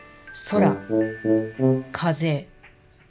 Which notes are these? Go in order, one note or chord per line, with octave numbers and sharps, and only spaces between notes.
G2
A2
A2
C3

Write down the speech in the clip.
空風